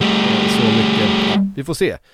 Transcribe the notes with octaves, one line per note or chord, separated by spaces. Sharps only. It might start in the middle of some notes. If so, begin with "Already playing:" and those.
G3 A3